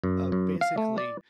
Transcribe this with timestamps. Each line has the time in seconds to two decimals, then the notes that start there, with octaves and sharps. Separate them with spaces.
0.04 F#2
0.32 F#2
0.61 F5
0.78 A3
0.98 D5